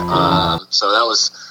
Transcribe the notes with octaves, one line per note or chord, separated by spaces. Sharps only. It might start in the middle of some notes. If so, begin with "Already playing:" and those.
Already playing: F2 B5
C#3 E3 A#5
E2 A5